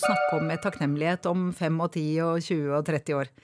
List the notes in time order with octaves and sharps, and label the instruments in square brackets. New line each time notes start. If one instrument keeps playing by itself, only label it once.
[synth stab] D5 F#5 D#6 F6 C#7